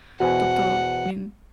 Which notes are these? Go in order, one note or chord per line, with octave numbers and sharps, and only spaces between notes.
E2 B2 F#4 C5 F#5 G#5